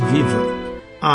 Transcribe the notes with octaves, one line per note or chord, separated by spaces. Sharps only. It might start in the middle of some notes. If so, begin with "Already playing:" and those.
Already playing: F#3 B3 E4
B4